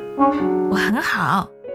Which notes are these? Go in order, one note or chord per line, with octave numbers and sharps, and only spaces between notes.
C#4 D4
F#3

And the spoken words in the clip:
：“我很好，